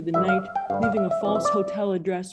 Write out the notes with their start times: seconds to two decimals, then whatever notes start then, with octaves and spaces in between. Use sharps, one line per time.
0.14 G2 D3 G3 E5
0.28 F5
0.55 G5
0.70 G2 D3 G3 F5
0.83 F5
0.97 E5
1.11 E5
1.24 F2 C3 E3 D5
1.35 E5
1.45 D5